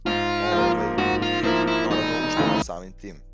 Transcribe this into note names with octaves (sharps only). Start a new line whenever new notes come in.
G#2 F4
F3 A#3
G#2 F#4
F4
F3 A#3 E4
E4
E1 D#4
D#2 C#3 E3 A3